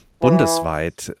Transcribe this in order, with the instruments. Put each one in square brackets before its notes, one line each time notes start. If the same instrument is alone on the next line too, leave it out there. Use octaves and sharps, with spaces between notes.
[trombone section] E3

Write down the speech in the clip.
bundesweit.